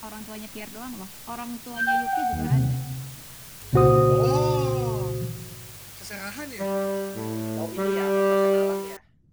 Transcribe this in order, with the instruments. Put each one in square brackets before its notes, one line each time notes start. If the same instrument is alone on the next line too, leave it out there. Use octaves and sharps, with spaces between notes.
[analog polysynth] G6
G5
F#5
D#2
C3
[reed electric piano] C2 A#2 C#3 F#4 C5 D#6
[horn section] G3
A2
G3